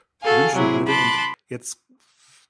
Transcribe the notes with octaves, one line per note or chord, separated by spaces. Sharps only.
F#4 G#4 A4 F5 G#5
C3 F#3 E4 G#4
A5 B5 C6 D6 F#6